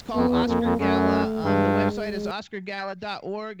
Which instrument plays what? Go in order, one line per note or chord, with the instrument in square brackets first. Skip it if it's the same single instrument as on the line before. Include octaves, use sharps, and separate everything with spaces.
[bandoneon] F2 [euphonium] B3
[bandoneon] E2
[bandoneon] F2 [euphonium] A#3
[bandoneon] F2
[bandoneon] F#2 [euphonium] A3
[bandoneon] G2 [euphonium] G#3